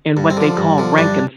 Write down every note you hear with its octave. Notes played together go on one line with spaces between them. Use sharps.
G2
C4
D3 F3
G2
D3 F3
G2 D4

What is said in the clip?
in what they call rank and